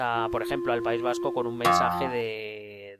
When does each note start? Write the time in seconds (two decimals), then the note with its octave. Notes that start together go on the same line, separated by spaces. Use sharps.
0.14 F4
1.65 F2